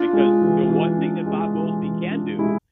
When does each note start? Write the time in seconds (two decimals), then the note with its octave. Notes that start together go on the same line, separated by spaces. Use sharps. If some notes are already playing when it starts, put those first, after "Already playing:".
Already playing: D4 F4
0.13 G#3
0.42 E3
0.70 E3
0.97 D4
1.26 G#3
1.55 E3
1.83 E3
2.11 D4
2.39 G#3 E4